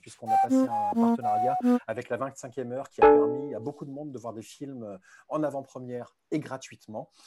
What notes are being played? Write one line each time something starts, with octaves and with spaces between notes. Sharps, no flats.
G5
C4
G#5
A#3
F#5
B3
D4 A4 G#5